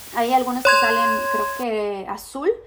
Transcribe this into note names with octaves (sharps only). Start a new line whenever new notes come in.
C#5 C6 G#6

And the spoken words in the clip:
Hay algunos que salen creo que azul,